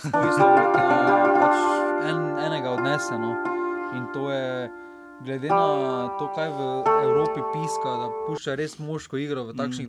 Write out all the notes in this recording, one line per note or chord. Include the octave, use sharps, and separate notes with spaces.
D4
F4
G3 G4
F4 F5
F4 F5
D4
G3 G4
F4
F4
D4
F4
F4
G3 G4
A3 A4